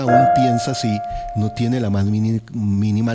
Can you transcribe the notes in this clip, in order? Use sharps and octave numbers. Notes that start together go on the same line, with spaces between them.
D5 D#5 F5 F6 G#6